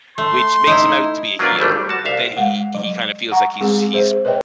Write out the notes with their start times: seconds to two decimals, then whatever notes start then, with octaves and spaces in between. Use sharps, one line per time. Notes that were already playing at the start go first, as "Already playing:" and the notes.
0.18 A3 C6
0.67 D#4 E4
1.39 F#3 A#3 D4 F4 B4 D5
1.59 G#1 G3 A3 D4
1.72 G3
1.89 F#4 A5
2.05 C2 E5 F5
2.37 G#3 F5 F#5
2.75 F#3
3.32 F#5 A#5 C#6
3.61 G#3 C4 G#4
3.93 G#4 C5 E5
4.25 B4 C#5 D#5 E5 G5